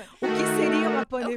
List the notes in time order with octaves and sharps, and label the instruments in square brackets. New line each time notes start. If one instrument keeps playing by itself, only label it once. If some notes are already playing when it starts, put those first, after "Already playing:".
[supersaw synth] D#3 A3 F#4